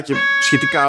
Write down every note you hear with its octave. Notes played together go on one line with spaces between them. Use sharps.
C#5